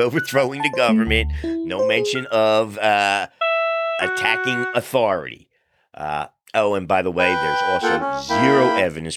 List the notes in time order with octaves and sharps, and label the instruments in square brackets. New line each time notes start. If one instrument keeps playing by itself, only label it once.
[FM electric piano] F#6
F#5
A5
C5
A3
D2
E4
C5
G#4
F6
[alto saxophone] E5
F#4
[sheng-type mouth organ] B4 G5
A#3 F4 A4 F#5 G5
C#4
A#3 E4 G5 B5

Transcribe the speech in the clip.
overthrowing the government, no mention of uh, attacking authority. Uh, Oh, and by the way, there's also zero evidence